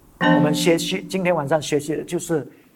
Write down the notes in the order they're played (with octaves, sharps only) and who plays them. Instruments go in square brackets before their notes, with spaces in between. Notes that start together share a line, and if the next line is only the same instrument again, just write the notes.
[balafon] E3 F3 B3 D4 C5 D#5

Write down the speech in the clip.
我们学习今天晚上学习的就是